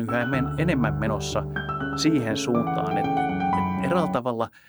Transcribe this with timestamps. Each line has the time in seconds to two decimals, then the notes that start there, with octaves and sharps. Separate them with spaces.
0.08 C#3 E6
0.21 F#6
0.33 D2 E6
0.46 E6
0.58 D2
0.82 D2
1.06 G3
1.32 D2
1.56 G3 G6
1.69 E6
1.80 C#3 F#6
1.93 E6
2.05 A3
2.30 C#3
2.55 E3 D6
2.67 F#5
2.80 A3
2.91 G5
3.04 C#3 G5
3.17 F#5
3.29 F#2 F#5
3.40 G5
3.53 F#2 B5
3.77 F#2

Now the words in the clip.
yhä enemmän menossa siihen suuntaan, että että eräällä tavalla